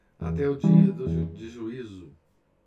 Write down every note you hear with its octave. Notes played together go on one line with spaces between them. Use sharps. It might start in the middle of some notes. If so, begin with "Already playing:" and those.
E2
E3 G3
E2